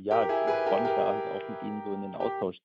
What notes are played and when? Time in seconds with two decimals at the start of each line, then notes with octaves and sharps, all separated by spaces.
0.11 G4 A#4
0.29 E4 G#4
0.47 G#4 B4
0.66 G4 A#4
0.85 G4 A#4
2.20 G4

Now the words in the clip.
ja, freue mich da halt auch mit Ihnen so in den Austausch